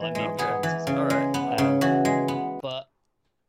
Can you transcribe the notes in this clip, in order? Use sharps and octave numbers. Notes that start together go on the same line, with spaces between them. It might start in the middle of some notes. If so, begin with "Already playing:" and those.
Already playing: E3 B3
G#3
B3 G#4
E3
C#3
G#3
B3
C#3
E3 F#4
G#3
B3